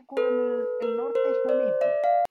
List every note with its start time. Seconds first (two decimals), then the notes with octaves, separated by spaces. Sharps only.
0.17 A4 B4
0.82 A#4
1.15 A#4 C5
1.49 C5 D5
1.81 D5 E5
2.04 F5